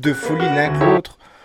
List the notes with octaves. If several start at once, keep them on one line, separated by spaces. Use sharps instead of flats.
F#6
A#3 B4
F#4
D2
D#4 E4 G4 A4 C#5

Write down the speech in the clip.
de folie l'un que l'autre.